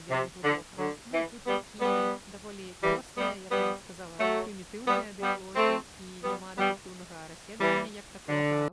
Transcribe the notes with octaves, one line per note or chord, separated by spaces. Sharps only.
C3
D3
D3 F#3
E3
G3 B3
G3 B3
E3 G3
G3 B3
G3 B3
F#3 A3
G3 B3
G3 B3
A3 C4
G3 B3
G3 B3
E3 G3
D3